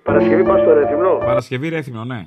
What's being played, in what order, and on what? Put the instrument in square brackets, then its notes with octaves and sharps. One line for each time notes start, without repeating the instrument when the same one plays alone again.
[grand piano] A2 F3 C#5
D5
F5
D5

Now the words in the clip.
Παρασκευή πα στο Ρεθυμνό. Παρασκευή Ρέθυμνο, ναι.